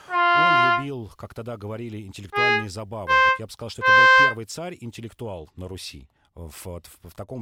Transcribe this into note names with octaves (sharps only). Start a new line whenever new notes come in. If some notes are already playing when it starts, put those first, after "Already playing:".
F4
G#4
C5
C5